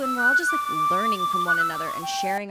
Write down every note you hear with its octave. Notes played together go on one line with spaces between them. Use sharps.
E6
F#6
F#6
D6
D6
F#6
E6
D6
C#6
G5